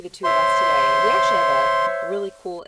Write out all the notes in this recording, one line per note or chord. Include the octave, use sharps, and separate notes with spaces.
C5 C#5 E5 C6